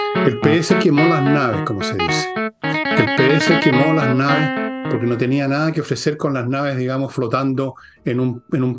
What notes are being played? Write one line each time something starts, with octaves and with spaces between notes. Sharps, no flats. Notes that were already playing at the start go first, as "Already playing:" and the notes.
Already playing: G#4
F#3 A3
A2
F#3 A3
D#3 F#4
A3
D#3
A3
G#4
D#3 F#4
A3
D#3 C#4
D#4
C#4
A3
D#4
C#4
D#3 D#4
C#4
D#4
A3 C#4
D#4
D#3 C#4
A3
D#3 C4
A3
D#3